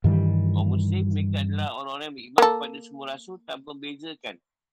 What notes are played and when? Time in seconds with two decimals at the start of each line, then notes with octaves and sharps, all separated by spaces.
0.04 G2 D#3 E3 G3
2.38 A#3 A4